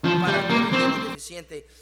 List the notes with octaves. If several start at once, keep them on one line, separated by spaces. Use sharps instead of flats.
F3
G3
A#3
C4